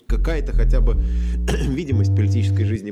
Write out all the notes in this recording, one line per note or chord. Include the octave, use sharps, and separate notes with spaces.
F#1
E1
A#1
G2